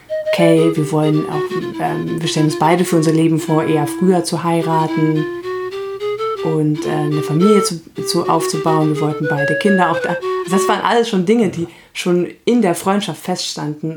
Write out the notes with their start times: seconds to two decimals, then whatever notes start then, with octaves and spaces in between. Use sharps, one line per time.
0.09 D#5
0.25 D#5
0.37 D5
0.56 G#4
0.75 G4
1.03 G#4
1.12 G4
1.31 F#4
1.49 F#4
1.61 F4
1.73 E4
1.84 F4
2.06 F4
2.20 F4
2.34 E4
2.48 F4
2.62 G4
2.69 F#4
2.77 F4
2.84 F#4
3.39 F4
3.46 E4
4.60 G4
4.70 F#4
4.78 F4
4.86 E4
5.14 F4
5.42 F#4
5.71 G4
5.99 G#4
6.17 A4
6.36 G4
6.75 E4
6.83 F4
7.11 G4
7.39 A4
7.96 G4
8.24 F#4
8.32 G4
8.38 F#4
8.52 G4
8.65 F#4
8.80 G4
8.94 G#4
9.08 A4
9.22 B4
9.36 C#5
9.64 C#5
9.92 C5
10.00 B4
10.08 C5
10.21 F#4
10.44 F4
10.48 F#4